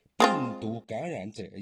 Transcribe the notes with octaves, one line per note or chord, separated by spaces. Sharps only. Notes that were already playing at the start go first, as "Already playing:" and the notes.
G#3 C4 F4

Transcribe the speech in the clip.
病毒感染者